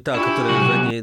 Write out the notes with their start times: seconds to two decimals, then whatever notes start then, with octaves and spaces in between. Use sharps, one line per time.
0.15 D4 E4 F4 G4 G#5 C#6
0.49 B1 C3 F#4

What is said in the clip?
та, которая за ней